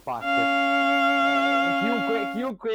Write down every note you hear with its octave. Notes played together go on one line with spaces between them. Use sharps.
C#4 F5